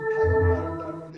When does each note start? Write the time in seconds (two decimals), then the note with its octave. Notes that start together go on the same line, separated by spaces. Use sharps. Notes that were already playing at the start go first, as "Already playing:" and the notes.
Already playing: A4
0.23 F2
0.32 G2
0.40 F2
0.56 E4